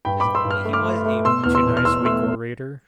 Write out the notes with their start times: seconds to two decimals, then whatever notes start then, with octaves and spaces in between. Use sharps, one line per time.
0.05 G2 G5 B5
0.20 G2 B5 D6
0.35 C6 E6
0.45 G2
0.51 F6
0.65 A3
0.73 D6 F6
0.85 A3
1.05 A3
1.25 B2 C6 E6
1.44 E2 F6
1.55 C6 E6
1.66 B2
1.77 F6
1.85 E2 C6 E6
2.05 A3 C6 E6